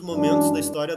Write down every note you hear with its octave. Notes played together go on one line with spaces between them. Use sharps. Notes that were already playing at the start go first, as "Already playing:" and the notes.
F#2 E3 G#3 D4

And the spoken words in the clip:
momentos da história